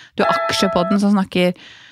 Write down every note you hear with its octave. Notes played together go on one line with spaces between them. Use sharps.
E5 G#5 A5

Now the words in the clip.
Du har Aksjepodden som snakker